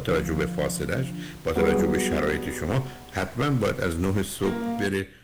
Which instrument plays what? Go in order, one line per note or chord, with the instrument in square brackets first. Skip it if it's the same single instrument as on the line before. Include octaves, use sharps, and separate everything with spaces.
[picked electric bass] D3 F3
[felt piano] F#3 G3 B3 G#4 B4
[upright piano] A#3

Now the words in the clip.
توجه به فاصلش با توجه به شرایط شما حتما باید از نه صبح بره